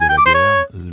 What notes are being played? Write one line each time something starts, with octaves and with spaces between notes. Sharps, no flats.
G#5
G5
D6
C5
C#5